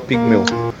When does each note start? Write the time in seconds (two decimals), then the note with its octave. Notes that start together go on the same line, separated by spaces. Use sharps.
0.13 A#3
0.51 A#2